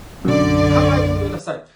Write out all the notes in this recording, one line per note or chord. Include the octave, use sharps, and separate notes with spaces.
B1 F#2 D3 D5